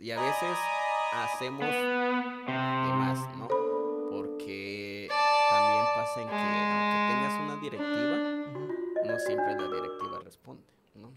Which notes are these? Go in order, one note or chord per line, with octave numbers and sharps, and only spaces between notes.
D5 D#5 G#5 A#5 B5 D#6
B3
C3
A#3 B3 D4 A4 C5 B5
D5 A5
G#3
D4
F#4
F4
D#5
D5
F#4
D4
D6
A#4
C#6